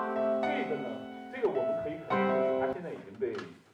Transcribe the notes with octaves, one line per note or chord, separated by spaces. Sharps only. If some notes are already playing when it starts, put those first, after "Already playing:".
Already playing: A3 C4 G4 F#5
E5
F#5
E5
G3 C4 G4 C5 F#5
E5